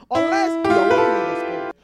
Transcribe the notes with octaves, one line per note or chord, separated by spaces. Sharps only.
E4
G4
F4
B4
A4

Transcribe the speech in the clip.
Unless you are walking in the spirit.